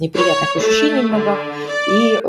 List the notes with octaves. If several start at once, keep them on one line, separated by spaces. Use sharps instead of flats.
C#5
A3
D3
D5